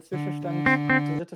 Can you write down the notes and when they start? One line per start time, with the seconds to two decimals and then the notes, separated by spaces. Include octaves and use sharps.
0.13 D3
0.44 D3
0.66 C4
0.90 C4